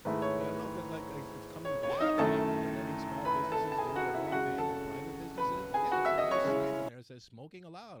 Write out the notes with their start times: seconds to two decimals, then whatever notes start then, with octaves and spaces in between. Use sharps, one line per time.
0.05 G#2 D#3 A3 E4 B4
0.22 C#5
0.41 B4
1.65 C#5
1.83 C#5
2.00 D#4 D#5
2.18 F#2 D#3 A3 E4 A4 A5
3.25 B4 B5
3.52 A4 A5
3.72 A5
3.78 G#4 G#5
3.96 F#4 F#5
4.14 E4 E5
4.27 E5
4.31 F#2 C#3 G#3 F#4 F#5
4.58 A4 A5
5.38 B4 B5
5.74 G#4 G#5
5.91 F#4 F#5
6.05 E5 E6
6.18 D#5 D#6
6.31 C#5 C#6
6.44 C#3 G#3 C#4 E4